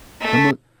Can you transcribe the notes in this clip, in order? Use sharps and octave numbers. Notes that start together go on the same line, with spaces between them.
A3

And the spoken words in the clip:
那么